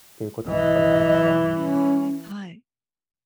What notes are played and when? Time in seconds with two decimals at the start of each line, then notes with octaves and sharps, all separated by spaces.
0.48 E3 D#5
1.57 C#4